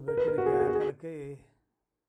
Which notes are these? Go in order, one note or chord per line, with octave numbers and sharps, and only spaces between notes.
A#4
B4
A#4
F#4
G#4
F#4
G#4
F#4
G#4